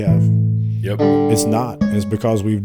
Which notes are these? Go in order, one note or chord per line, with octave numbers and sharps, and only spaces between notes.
A2 E3
D3 G3
G#3 C#5